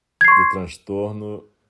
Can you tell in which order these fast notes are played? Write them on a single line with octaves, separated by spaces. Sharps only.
G#6 C7 C#6 C6